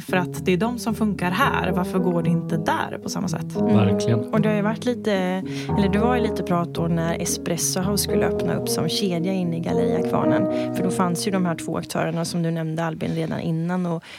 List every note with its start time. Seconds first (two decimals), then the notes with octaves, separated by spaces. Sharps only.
0.08 C#3
0.35 E2
0.62 G3
0.88 E2
1.15 C#3
1.42 E2
1.68 G3
1.95 B3
2.22 E3
2.49 G#2
2.75 G#3
3.02 B3
3.28 E3
3.55 G#2
3.82 G#3
4.08 B3
4.35 E3
4.62 G#2
4.89 G#3
5.15 C#4
5.42 C#3
5.69 E2
5.95 G#3
6.22 C#4
6.49 C#3
6.75 E2
7.02 G#3
7.29 C#4
7.55 C#3
7.81 E2
8.08 G#3
8.35 B2
8.62 A#3
8.89 B2
9.15 D#4
9.42 B2
9.69 A#3
9.95 B2
10.22 D#4
10.49 B2
10.76 A#3
11.02 B2
11.29 D#4
11.55 D#4